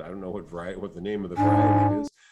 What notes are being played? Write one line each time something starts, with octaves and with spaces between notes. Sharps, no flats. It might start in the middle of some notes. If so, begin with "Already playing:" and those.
G#2 D4 G#5